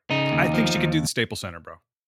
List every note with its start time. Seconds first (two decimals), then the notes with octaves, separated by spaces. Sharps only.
0.10 C#3 D#4
0.32 D#2
0.54 F3
0.75 D#2